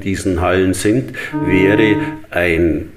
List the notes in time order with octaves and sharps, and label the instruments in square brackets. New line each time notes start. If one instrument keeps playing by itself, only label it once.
[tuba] D3 [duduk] D#4